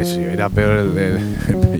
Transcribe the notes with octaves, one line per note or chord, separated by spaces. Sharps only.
F3
G1
D#3
G#2
D1
F#3